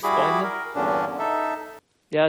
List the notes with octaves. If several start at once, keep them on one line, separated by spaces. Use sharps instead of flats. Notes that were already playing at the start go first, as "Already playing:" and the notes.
G3 E4 F#4 G#4 B5 D6
A#4
E2 G2 A#2 D3 C#4 D4
D#4 A4 E5